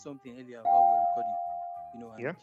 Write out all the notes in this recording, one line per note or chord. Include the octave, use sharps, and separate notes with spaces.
F5 G5